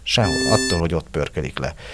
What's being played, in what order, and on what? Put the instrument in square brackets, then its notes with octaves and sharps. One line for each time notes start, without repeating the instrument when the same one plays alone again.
[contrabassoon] C3 [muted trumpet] A5